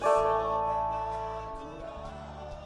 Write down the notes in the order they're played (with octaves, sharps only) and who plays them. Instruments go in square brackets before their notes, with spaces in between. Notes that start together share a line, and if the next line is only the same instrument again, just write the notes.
[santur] A3 D5 G#5